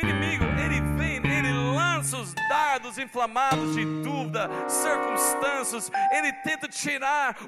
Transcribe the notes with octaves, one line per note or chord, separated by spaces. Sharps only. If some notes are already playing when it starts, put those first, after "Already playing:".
G2
D2
C#3
A5
D#3
C4 D4 F#4 A#4
G5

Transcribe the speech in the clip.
inimigo, ele vem, ele lança os dardos inflamados de dúvida, circunstâncias, ele tenta tirar